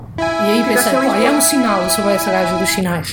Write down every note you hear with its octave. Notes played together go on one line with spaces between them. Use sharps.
E4 E5 G#5